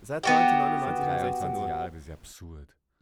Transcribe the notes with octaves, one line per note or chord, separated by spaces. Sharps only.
B3 F#4 G4